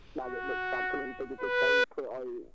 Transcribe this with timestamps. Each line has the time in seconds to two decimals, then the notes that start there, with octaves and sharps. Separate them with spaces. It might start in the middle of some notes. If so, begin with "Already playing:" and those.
0.21 F#4
1.41 B4